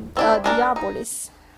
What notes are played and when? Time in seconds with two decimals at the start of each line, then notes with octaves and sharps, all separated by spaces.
0.17 C4 D4 E4
0.44 G#3 D4 A#4
0.76 D#4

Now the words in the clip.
uh, diabolis.